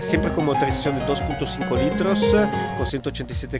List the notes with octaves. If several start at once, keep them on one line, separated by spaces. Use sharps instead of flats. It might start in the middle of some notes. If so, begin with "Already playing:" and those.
Already playing: F#3 A#4
G#3
C3
C3 F#5
C3 G#5
C#3 F#5
C#3 F5
F#3 D#5
F5
C#3
F5
C#3 F#5
F#3
F#3 F#5
C#3 C5
G#3 C5
G#3
G#3 A#4
C#3 G#4
F#3 G#4
F#3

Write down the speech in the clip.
siempre con motorización de 2.5 litros, con 187